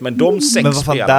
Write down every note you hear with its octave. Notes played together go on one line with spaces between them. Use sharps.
B3
G#4
D4
A#3